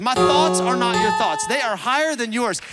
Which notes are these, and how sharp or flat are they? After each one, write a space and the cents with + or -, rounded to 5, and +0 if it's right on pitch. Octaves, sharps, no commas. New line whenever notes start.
F#3 -20 G#4 +10 F5 +0
G#4 +25 A5 +0